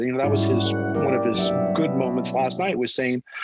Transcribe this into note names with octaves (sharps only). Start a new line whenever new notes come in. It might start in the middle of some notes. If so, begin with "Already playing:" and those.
G#2 G3 C#4 E4 F#4
F#1 F#5
G3 A#3 G4 A#4 D5
G2 F#3 D5 E5 F#5
B2